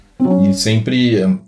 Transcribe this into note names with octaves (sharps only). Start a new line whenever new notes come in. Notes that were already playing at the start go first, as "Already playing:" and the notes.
C4
F#3
C#4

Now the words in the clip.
E sempre é,